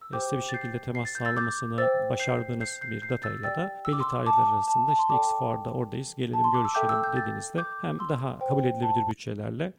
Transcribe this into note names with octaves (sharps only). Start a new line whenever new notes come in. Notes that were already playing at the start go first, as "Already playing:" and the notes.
E6
G4 C5 G5 D6 G6
A6
G6 C7
C7
A6
G6
E6 A6
D6 G6
C5 E5 G5 E6 A6
G6 C7
G6 C7
G6 C7
G6 C7
E6 A6
G4 D5 G5 E6 A6
E6
D6
C6 E6
A5 D6
A5
A5
C6
A4 D5 G5 A5 D6
A5
C6
D6
E6
A4 E5 G5 D6 G6
E6
G6
E6 A6
D6 G6
C6 E6
C5 G5
A5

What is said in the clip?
e, size bir şekilde temas sağlamasını başardığınız bir datayla da belli tarihler arasında işte X fuarda oradayız gelelim görüşelim dediğinizde hem daha kabul edilebilir bütçelerle